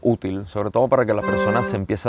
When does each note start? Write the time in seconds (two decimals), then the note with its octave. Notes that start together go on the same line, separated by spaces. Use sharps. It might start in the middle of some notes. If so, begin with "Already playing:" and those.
1.22 G3 C5